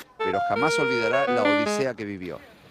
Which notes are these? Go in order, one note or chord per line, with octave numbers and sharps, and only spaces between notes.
A4
F5
A#4
C#5
B3
D4
G#3